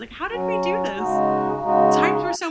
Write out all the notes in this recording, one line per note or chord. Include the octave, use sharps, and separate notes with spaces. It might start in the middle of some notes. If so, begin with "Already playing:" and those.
F#3 C#4 F#4
C#3 G#3 D#4 F#4
C#3 G#3 D#4 F#4